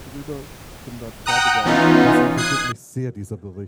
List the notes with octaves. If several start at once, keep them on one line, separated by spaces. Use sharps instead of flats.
F#5 G5 A#5 D#6 F#6
E3 B3 C#4 D#4 F4
D#6 F#6 G#6 C7